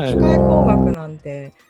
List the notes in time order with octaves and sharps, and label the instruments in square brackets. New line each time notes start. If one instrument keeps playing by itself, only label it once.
[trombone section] C2 F2